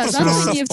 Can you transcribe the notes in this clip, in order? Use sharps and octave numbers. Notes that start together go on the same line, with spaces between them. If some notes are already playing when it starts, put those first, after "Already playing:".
E3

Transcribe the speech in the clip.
просто- заодно просто нефть